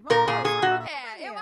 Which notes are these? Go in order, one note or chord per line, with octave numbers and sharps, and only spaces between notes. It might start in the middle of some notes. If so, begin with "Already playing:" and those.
A#2 A#4
A#2 G#4
A#2 G#4
A#2 F#4